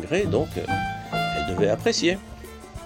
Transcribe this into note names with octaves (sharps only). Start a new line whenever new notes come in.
A1 G2 E3
A1 G2 E3 G5
E3 A3 D4 F5
E3 A3 D4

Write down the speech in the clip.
gré, donc euh, elles devaient apprécier.